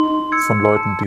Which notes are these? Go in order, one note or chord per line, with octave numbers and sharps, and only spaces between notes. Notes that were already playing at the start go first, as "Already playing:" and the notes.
Already playing: D#4 C6
E6 G#6 C#7
A5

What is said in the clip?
von Leuten, die